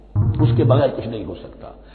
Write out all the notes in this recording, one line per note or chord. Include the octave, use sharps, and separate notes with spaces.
G#2
A#2
A#2